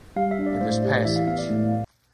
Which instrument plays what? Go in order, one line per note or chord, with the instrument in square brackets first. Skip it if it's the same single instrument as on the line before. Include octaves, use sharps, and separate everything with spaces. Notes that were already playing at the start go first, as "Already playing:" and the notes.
[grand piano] G3 [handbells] F5
[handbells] E5
[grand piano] D4
[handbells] D5
[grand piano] A2 [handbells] C5
[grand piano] G4 [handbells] D5
[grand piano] E3 [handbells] E5
[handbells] F5
[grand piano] B3 [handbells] F5
[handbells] D5
[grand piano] A2